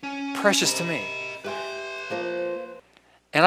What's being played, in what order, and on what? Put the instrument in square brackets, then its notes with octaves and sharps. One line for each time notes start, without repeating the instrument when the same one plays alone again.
[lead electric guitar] C#4
[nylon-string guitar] C3 A#4 [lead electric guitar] D#5 B5
[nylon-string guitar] G4 E5 G#5 [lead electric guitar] B4 C6
[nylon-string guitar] F3 A#3 C5